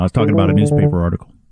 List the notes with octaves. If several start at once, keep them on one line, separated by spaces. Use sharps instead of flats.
D3
E3
D3
D3
D3
D3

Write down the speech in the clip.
I was talking about a newspaper article.